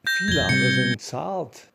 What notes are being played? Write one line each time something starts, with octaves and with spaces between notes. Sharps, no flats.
G6 A#6
D#1 F2 G#6 G7
C3 G3 C#7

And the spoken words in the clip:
Viele aber sind zart.